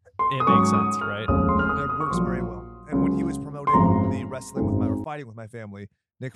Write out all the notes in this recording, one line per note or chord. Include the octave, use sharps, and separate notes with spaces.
C6
D#6
G#2 F#3 C#4 C#6
D#6
F6
F1 D#2 C#3 G#3 D#6
C6
F6
D#6
D#6
C#6
A#1 A#2 F#3 C6
C#2 C#3 F#3
C6
G#1 F#2 F3 G#3 A#5
G#1 F#2 D#3 G#3 C4